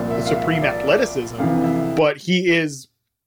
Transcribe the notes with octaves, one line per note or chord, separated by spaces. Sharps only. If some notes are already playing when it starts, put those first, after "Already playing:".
Already playing: C2 A#2 F3 D5
E5
F5
E5
D5
F2 C3 E3 F5
E5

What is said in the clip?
supreme athleticism, but he is